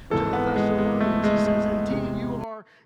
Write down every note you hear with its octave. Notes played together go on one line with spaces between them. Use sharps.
G#1 G#2 E3 A4
B3
G#3
G#3
A3
G#3
G#3
E2 C3 G#3